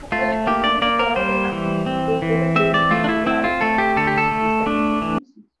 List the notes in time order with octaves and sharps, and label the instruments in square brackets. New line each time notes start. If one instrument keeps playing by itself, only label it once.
[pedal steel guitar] A3 F4
A#3 G4
D5
A#3 D5
A#4
G3 C5
E3
C4
E3
C4 E5
D5
A3 F4
D4
E4
C4 E4
F4
A3 A4
G4
D3 A4
G4
A4
A3
A3 D4
E3